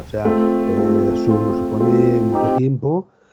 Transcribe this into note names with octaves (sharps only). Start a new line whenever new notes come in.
A3 C4 F4
A3 C4 F4
A3 C4 F4
A3 C4 F4
C4 D#4 G4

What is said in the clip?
O sea, eh, nos supone mucho tiempo,